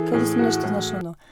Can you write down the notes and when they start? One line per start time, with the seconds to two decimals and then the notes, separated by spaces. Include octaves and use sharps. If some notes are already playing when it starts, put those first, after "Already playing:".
Already playing: E3 G#4 A4
0.13 A2 G#4
0.39 E3 F#4
0.64 A2